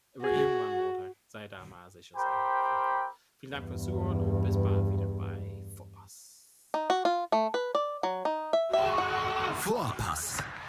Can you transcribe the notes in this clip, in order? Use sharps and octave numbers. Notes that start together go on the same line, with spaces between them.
F#4 G#4
C4 G4 A#4 C5 G5 B5
E2 G2
D#4
F#4
F4
A3
B4
D5
F#3
D#4
E5
E5
F#4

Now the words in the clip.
Aber irgendwann Montag. Sei da mal sicher sein, auf jeden Fall. Vielen Dank fürs Zuhören und bis bald wieder bei Vorpass. Vorpass,